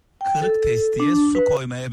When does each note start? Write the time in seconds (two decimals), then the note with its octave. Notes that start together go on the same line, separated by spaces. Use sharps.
0.21 G5
0.42 A4
1.00 D4
1.35 B4